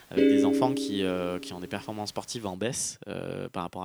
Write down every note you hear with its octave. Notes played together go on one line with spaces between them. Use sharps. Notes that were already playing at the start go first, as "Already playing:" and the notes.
C#4 D#4 G4 G#4 B4 D5